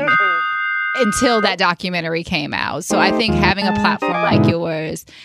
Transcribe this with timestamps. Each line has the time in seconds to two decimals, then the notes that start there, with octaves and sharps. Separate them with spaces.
0.07 D#6 F#6 G6 C7
2.90 A3 D#4 G4 C5
3.28 D#2 G#3 F4
3.62 G#3 A5
4.02 D4 G4 C5 A#5 D#6
4.14 D#5 G#5 D6
4.31 G#2 B2 D3 G#3 D#4 E4